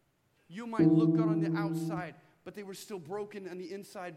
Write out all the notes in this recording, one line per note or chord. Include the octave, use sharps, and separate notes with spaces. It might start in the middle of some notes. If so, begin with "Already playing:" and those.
D#3 E3